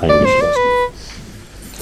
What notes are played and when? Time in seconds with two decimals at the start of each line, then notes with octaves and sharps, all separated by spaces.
0.09 D5
0.25 C5
0.41 D5
0.56 B4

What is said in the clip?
eingeschlossen.